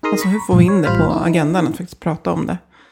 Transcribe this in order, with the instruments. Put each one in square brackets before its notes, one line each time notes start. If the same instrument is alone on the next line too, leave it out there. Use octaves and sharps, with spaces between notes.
[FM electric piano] D#4 G#4 A#4 A#5 C6 D#6
A#5 B5 C#6 B6
A#1 G2 E3
C#5
A1 G3 F4 C5 B5 F6
D#4 E4